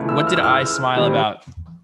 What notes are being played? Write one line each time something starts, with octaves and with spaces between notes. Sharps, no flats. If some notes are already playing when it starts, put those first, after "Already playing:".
Already playing: C#2 C#3 E3 A3
E6
F6
E6
F6
D#2 D#3 G3 C4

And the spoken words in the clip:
What did I smile about?